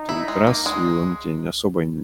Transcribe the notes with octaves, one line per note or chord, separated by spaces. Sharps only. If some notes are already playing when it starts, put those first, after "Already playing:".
Already playing: D#4
E4
G#3
A#3
G#3